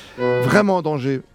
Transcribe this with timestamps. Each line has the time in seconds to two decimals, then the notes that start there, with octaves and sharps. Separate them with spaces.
0.19 B2 B4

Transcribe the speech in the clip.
Vraiment en danger.